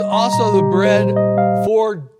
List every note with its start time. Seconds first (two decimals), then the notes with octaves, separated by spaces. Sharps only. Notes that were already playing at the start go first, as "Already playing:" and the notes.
Already playing: G3 D#5
0.12 G3 A#5
0.33 A#2 A#5
0.53 G3 G4
0.75 G3
0.85 C5
0.96 A#2
1.16 G3 D#5
1.37 G3 F5